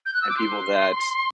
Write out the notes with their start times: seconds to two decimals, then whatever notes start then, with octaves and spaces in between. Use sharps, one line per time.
0.06 G6
0.14 F#6
0.22 E6
0.29 D6
0.37 C6